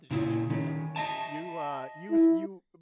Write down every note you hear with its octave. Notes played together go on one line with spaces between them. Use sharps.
A#2 C#3 E4
D#3 C#4
D#5 E5 A5
E4